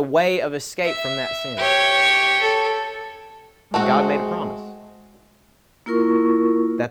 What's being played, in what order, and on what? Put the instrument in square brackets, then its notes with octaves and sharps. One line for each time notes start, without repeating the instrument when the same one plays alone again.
[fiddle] E5
G4 C#5
A4
[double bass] G#3 [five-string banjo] A3 C4 F#4
[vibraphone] A#3 E4 F4 A#4 C#6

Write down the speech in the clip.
way of escape from that sin. And God made a promise that